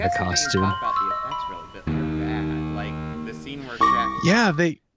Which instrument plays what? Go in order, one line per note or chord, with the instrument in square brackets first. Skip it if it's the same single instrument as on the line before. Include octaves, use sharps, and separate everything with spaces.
[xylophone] F5
A#6
G6
F6
C6
F#7
C#6
E6
D#5
B5
[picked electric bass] D#2
[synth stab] C2 C#6 D6 A#6